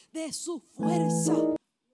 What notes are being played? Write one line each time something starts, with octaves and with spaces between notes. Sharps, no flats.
E3 A3 B4 G#5
D#4 E4 G#4 A#4 D5 D#5